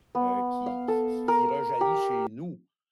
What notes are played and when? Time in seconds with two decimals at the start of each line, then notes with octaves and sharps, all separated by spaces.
0.15 B3
0.66 F5
0.88 A4
1.28 A#4
1.81 G4